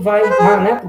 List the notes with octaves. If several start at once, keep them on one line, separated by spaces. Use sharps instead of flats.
B4
C5
G#4